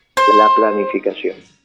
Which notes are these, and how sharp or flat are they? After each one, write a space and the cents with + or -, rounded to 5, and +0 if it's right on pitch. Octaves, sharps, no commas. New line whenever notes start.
C5 +20